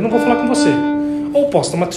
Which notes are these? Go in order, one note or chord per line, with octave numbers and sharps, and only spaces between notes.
D4
D4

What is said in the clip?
não vou falar com você. Ou posso ter